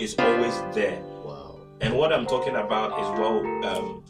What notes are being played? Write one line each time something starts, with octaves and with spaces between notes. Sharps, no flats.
B3 D4 F4 G4 B4 C5
A#4 C5 F#5 A#5
G4 D6
D#5 F5 F#5 A5 C6 C#6
A3 F4
A3 G4 A4 A#4 A#5 C#7